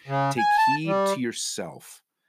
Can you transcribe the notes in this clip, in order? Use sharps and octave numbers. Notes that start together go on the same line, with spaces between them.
C#3
G#5
A5
G3